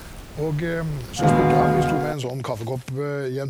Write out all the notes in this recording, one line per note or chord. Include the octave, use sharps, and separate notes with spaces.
D#2 B2 D3 G#3 F5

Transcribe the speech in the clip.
Og uh, Så spurte jeg ham, vi sto med en sånn kaffekopp uh, i en